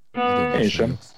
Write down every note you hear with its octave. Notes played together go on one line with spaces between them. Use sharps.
B3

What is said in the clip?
Nagyon Én sem.